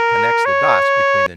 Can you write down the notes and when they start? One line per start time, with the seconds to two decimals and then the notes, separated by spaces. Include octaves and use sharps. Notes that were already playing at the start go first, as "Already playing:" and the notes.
Already playing: A#4
0.46 C#5